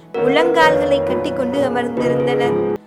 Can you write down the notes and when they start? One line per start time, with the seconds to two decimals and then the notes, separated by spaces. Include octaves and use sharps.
0.14 D#3 A#3 C#4 F#4 A#4
0.37 B4
0.60 F2 D#3 A#3 F4 C#5
1.06 A#2 F#3 B3 F4 B4
1.52 B2 A#3 C#4 G#4 B4
1.97 C#3 F3 A#3 D#4 B4
2.20 G#4
2.43 G#2 F3 B3 G#4